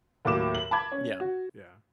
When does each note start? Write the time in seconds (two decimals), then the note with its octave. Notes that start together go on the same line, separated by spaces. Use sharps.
0.25 D#2 A2 F#3 D6 E7
0.55 F#7
0.71 A5 B5 D6 G#6
0.92 C#4
1.21 F#4